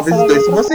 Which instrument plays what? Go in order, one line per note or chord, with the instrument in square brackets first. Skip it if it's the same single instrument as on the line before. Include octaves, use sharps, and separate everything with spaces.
[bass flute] G#4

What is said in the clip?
o vezes dois se você